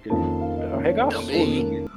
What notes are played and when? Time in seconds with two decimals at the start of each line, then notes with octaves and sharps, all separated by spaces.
0.09 F2 D#3 A#3 C#4 A5
0.41 F5
0.57 D#5
0.72 F2 D#3 A#3 C#4 C#5
0.88 C#5
1.04 A4
1.35 F2 D#3 A#3 C#4 A4
1.56 A#4